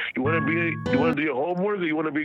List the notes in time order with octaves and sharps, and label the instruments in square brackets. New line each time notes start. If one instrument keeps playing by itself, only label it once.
[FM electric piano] A2 [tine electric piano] D#3 C#6 G#6
[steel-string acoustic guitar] B3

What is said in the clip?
"You want to be, you want to do your homework, or you want to be